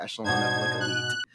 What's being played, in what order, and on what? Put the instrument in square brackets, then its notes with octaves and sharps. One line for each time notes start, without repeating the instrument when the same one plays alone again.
[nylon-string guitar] G#2 B2 [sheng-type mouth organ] D4 D#4 C5 [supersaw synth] G#6
[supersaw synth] F#6